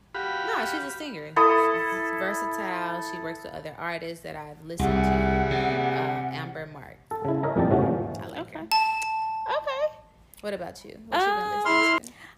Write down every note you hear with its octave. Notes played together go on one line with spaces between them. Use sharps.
F#4 G4 F5 B5
E4 A4 D#6
C2 G3 G#4 E5 F#5
C3
A4
C#3 E4
A#4 C#5 D#5 E5 G#5 A#5
F2 A#2 G3 E4 G4 A5
A2 C3 A3 C#4 F#4
A#2 F3
A5
E4 C6 F6